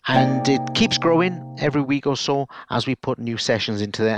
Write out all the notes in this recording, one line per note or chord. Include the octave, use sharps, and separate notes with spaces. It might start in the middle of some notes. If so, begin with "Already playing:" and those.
C3 A#3 D#4 G#4 D5 G5